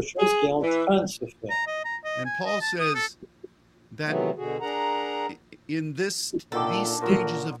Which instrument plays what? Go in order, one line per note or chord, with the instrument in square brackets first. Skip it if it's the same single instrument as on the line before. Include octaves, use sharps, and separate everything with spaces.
[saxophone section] G#4
E3
[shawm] A#5
D#5
A#5
D#5
G#5
D#5
A5
D#6
A4
[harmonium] C3 D#3 E3 F#3 A3 B3
B2 D3 F#4 G#4
D4 G#4 A#4 F#5 A#5
[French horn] A#2 [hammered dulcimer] D3 D#3 D6 [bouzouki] A4
[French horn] A#2 [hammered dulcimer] F3 F#3 [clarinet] A#4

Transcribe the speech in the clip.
chose qui est en train de se faire. And Paul says that in this these stages of